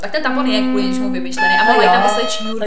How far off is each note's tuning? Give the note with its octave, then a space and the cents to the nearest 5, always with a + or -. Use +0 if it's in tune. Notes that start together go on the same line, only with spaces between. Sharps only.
C4 -35
A5 -30
D#5 +40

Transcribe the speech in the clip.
Tak ten tampon je kvůli něčemu vymyšlený a mohla tam myslet šňůrka.